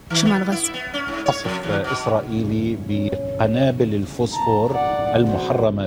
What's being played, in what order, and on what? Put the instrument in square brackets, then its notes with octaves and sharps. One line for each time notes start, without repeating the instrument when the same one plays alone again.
[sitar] D#3
B3
E4
B3
C#4
G#2
C#5
F2
D#2
B2
[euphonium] C#4
[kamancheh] A5 A#5
D5 F#5
F#4 C5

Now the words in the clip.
شمال غزة. قصف إسرائيلي بقنابل الفوسفور المحرمة